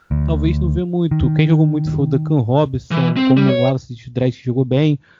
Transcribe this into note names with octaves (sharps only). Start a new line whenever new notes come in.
D2
D#3
E3
C4
G3
C#5